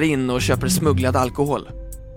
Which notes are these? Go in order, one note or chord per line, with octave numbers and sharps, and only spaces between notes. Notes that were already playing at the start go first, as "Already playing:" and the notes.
G2
B2
F#3
D3
F#2